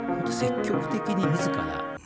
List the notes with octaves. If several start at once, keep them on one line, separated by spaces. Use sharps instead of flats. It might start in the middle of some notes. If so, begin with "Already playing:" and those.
Already playing: C#3 A#3
F3
A#2
B3
G#3
D#3
D#4
A#3
D#3
C#4